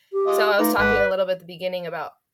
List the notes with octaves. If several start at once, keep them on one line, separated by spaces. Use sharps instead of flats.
G4
G#3 F4 D#5
A3 D#4 F4 B4 D6
G#1 G#3 B4 F#5 D6
D5